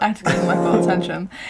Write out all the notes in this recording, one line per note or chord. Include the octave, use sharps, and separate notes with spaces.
D#2 C#3 F3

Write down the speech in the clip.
I had to give them my full attention.